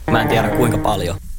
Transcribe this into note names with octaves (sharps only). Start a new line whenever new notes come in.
D#3
D3
C3
G#2
D#3